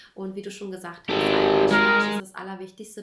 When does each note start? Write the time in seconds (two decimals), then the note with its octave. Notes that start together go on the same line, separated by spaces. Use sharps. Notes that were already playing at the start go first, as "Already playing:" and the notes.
1.10 G#1 G4 A4
1.72 G#3 A#4